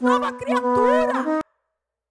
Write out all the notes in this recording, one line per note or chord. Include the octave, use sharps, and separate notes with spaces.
B3
B3
B3
C4
D#4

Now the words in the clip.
nova criatura.